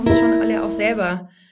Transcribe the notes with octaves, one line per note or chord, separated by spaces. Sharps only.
E4 A#4